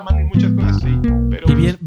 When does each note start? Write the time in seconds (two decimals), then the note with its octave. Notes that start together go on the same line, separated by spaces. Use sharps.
0.10 D2
0.34 A2 F3 G#3 B3
0.61 G1 G2
0.81 D#1 B2
1.04 B1 A#3
1.45 C#2 A#2 C#3 A#3